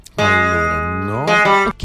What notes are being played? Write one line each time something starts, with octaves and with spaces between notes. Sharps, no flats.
G#3
G#3
G3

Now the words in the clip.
Allora, no, Ok.